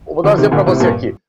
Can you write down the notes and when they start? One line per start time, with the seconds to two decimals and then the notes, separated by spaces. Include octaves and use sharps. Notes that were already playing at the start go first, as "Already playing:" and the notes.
0.24 D3 F3
0.38 C3 D#3
0.52 A#2 D3
0.66 A2 C3
0.76 C3
0.80 G2 A#2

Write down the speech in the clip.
Vou dar um exemplo para você aqui.